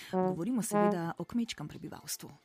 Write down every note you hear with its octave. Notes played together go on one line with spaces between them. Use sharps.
F#3
G#3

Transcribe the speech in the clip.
Govorimo seveda o kmečkem prebivalstvu.